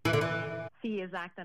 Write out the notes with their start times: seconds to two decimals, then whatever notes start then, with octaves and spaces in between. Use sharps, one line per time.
0.05 E3
0.13 D3
0.21 E3